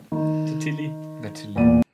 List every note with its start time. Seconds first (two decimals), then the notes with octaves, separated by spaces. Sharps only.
0.12 D#3
1.56 E2 A#2 D5 D#7